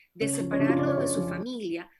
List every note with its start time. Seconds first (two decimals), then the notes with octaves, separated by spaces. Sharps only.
0.21 C#3 C#4
0.40 F3
0.53 C#4
0.59 C#3 D4
0.69 F4
0.78 C#3 D5
0.87 C#5
0.98 C#3 C#5
1.17 F3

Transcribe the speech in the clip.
de separarlo de su familia